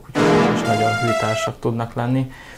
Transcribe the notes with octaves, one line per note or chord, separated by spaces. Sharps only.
B2 D3 E3 G#3 A#3
F5
E5